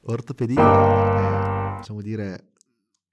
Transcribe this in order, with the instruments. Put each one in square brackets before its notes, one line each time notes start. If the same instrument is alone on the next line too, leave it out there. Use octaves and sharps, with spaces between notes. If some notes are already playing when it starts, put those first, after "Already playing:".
[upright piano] G1 G2 A#3 D#5 G5 D6